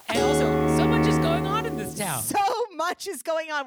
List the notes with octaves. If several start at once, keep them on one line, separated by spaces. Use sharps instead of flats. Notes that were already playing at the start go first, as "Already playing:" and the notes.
D#2 C#4 F#4 G#4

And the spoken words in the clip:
And also, so much is going on in this town. so much is going on.